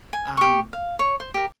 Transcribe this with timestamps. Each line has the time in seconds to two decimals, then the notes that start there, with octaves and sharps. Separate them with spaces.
0.13 G#5
0.37 G4 C#6
0.73 F5
0.99 C#5
1.20 C5
1.34 G4 A#4